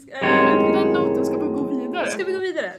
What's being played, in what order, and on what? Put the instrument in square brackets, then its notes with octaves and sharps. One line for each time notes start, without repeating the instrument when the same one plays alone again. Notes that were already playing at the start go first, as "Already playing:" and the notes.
[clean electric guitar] F#2 D#3 C#5 [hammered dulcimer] A2 G#3 A#4 [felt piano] G3 C4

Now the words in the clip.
Eh, Men på den noten ska vi gå vidare. Ska vi gå vidare?